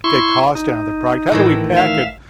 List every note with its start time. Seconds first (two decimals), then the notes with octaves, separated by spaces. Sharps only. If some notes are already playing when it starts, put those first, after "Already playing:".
0.04 E4 C6 C#6
0.55 D#4
1.32 A2 D#3 E3
1.77 E5 F5